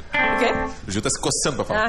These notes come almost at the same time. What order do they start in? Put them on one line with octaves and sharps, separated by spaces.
D4 C4 A3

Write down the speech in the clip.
O quê? O Gil tá se coçando pra falar.